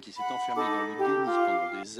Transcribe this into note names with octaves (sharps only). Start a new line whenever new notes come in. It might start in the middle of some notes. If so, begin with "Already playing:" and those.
F#5 B5
D#4 A4 D6
G4
F4 D6
F5